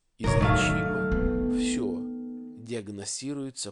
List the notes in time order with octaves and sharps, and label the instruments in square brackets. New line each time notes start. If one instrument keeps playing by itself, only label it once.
[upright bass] G#1 C#3 [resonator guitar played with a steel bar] A#4 C#5
[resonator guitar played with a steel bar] D#3 A3 F5 [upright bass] F#3
[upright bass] B3